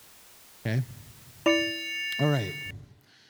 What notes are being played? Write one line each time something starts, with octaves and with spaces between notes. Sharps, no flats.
E4 D5 D6 A6 C#7 F7